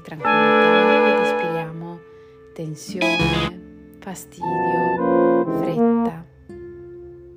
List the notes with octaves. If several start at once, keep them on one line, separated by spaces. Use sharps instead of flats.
A3 D4 A4 B4 G#5
E4 G#5
C#2 E3
G#3
F#2 B2 F3 B3 A5
F3 A#3 C#4 F4 B4 C5
C#2 C3 D#3 E3 C4
A#3